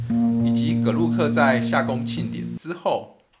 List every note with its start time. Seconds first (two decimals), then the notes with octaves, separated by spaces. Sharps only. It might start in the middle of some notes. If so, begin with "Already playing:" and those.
Already playing: A#2
0.10 A#3
0.40 A#2
0.69 A#3
0.99 A#3
1.28 A#3
1.58 A#3
1.87 A#2
2.17 F3